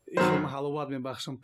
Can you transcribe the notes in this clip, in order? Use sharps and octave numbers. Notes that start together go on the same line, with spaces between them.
F#1 F#2 D#3 F#3 C5